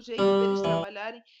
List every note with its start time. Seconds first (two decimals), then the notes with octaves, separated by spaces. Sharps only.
0.18 G3
0.64 E3